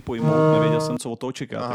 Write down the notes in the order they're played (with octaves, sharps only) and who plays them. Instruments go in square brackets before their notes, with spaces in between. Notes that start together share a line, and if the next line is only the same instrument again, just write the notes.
[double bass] D#3